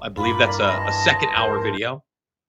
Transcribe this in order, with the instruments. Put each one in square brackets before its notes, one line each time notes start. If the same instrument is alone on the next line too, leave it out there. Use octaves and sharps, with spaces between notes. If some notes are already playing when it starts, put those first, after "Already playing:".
[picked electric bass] G2 [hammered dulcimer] A#3 E4 F4 [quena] B5
[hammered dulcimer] G3 A#4
[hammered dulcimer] E3 G#3 [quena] A5 [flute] A#6
[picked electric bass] G#2 [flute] A#4 [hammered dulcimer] C5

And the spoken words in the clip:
I believe that's a, a second hour video.